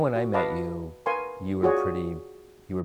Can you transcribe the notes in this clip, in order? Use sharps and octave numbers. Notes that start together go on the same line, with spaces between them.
F#4
B4 D#5 F5 A5 D6
A#4 B4 F5 G#5 C6 C#6
F4 F#4 G#4 C#5 D5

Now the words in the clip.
when I met you, you were pretty. You were